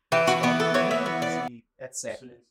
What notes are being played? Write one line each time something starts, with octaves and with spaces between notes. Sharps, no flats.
E3 G4
F#4
B3 G4
A4
E3 C#5
E5
B3
D5